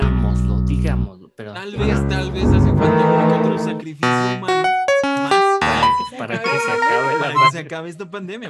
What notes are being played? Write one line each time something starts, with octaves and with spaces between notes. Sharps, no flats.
B1
C#2
G1 C#2
D#3 E3 A3
B2
F#4
F#5
C#5
C#4
G4
D#2
B5
A#4 C#6 D#7
A#5
C3 C6 E6